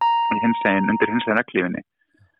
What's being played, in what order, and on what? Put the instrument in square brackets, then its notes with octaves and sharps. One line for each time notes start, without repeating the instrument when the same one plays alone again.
[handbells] A#5